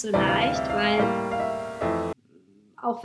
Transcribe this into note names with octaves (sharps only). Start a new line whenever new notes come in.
D2 C3 E3 G3 D5
F5
F5
E5
F5
F5
A2 G3 A#3 F5
F5
E5
F2 E3 A3 E5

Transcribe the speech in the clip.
so leicht, weil auch